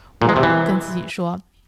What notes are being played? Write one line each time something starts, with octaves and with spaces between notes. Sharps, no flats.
A#2
G#3
C3
E3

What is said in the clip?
我跟自己说